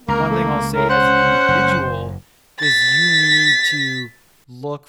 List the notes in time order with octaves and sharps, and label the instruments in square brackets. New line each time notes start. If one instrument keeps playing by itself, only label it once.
[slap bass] C#2 [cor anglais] A#3 [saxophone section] A#4
[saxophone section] A3
[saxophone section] A2 [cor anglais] A#4
[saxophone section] C#4 F#5 [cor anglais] C5
[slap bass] F#1
[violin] A6 B6